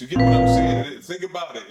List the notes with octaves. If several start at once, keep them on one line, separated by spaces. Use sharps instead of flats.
A1 A#2 C4 B4 F5